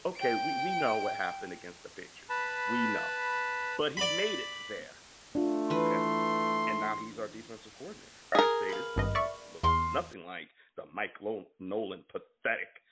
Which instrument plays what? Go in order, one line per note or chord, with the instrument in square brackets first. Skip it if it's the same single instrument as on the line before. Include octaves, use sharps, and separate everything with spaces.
[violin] G5 D7
[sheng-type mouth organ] B4 A5 B5
[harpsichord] D5 B5
[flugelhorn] A3 [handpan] D4 F4
[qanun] E3 B4 [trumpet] C6
[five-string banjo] G#4 A#4
[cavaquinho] B4 F5
[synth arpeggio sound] G#1 G2 D#5
D5 E5 C#6
[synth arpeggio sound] E2 [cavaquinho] F5 C6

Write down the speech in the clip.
Okay, we, we know what happened against the Patriots. We know. But he made it there. Okay? And now he's our defensive coordinator. I say this defense looks nothing like the Mike Nolan pathetic